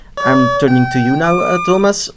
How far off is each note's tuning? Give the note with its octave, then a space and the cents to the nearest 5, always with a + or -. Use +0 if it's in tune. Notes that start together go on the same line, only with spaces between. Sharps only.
C#5 +45
G5 -30
D6 +40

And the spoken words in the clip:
I'm turning to you now, uh, Thomas,